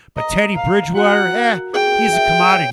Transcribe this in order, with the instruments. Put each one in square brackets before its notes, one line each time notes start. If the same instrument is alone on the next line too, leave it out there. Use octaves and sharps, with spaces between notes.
[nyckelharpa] D#5 [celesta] A#5
[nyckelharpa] F5 [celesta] A#5
[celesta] F#4 [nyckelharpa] F#5
[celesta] A#4
[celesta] G#4 [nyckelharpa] G5
[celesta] E5
C#5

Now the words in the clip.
But Teddy Bridgewater, eh, he's a commodity.